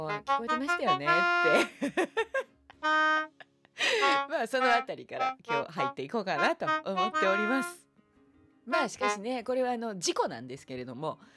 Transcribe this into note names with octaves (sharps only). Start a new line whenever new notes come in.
G#3
C#4
D#4
F4
F#4
F4
D#4
C#4
C4
C4
A#3
C#4
F4
D#4
F#4
D#4
F4
F4
G#3